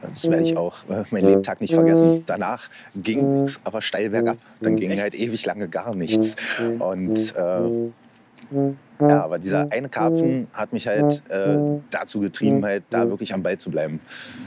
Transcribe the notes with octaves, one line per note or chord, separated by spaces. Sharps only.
E3
G2
E3
C#3
A#2
A2
A2
A#2
A2
A#2
C#3
D3
D3
E3
D3
D3
C#3
A#2